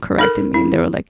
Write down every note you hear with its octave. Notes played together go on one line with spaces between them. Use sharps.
D#4 A4 A#4
E4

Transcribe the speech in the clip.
corrected me, and they were like,